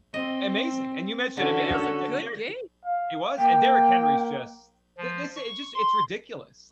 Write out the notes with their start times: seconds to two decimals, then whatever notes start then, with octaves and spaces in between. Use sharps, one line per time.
0.14 C4 D#5
1.37 D3 C#4 F#4 A4
2.85 F5
3.38 A#3 G5
4.98 F3
5.36 C#6
5.74 C6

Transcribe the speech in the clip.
Amazing. And you mentioned, I mean, it was a good Derrick- game. It was, and Derrick Henry's just th- this. It just it's ridiculous.